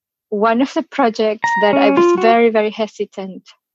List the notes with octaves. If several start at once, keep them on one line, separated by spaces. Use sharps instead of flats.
A#5
C#4
F4
F#4